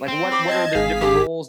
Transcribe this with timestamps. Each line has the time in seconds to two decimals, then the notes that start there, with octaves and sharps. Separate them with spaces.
0.08 C4
0.32 B5 D6
0.47 D#5 A5 G#6
0.75 G#1 G#4 F5 B6
1.01 G4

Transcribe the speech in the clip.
Like, what what are their different roles?